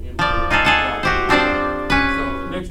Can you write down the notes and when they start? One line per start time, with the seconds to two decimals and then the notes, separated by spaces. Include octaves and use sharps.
0.19 F3 D5
0.51 D#4 F4 G#4 A4
0.65 G#4 A4 F#5
1.03 F#4 G4 C5
1.29 F3 C4 D4 C5 D5
1.90 C#4 B4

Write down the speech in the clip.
the N word than y'all do with each other. So the next